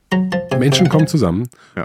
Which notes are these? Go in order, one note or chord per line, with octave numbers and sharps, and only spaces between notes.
F#3 A#5
F3 A5
C3 G#5
C3 G5
F5
F#5
F3
G#5